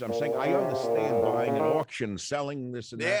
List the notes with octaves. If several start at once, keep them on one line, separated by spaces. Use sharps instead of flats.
A#2
A#2
C3
C#3
C3
C3
A#2
A2
A#2
A2
A#2
C#3
D#3